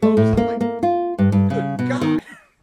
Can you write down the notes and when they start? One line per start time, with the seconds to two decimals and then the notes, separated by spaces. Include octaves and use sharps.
0.02 A3
0.17 A2
0.37 A#3
0.61 A#3
0.83 F4
1.18 G2
1.32 G2
1.50 C#3
1.79 B2
2.01 D#3